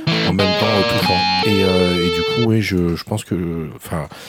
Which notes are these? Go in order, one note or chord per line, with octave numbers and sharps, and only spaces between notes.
E3 A3
G#4 D#5
A#4 D5
F#2 G#5
A4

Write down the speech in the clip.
en même temps touchant et, et du coup oui je, je pense que enfin